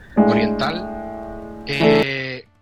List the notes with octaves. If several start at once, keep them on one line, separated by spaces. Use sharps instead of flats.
A2 G#3 D4
E3 A3 D4 A4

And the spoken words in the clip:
oriental. Eh,